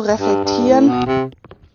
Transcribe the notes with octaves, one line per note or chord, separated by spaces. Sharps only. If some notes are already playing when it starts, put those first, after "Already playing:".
G2
G2
A2
B2
C3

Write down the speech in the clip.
reflektieren,